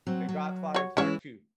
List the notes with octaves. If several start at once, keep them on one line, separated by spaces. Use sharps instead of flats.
F#3 C4
F#3
F#4 C#5
E3 G#3 C#4 E4 C#5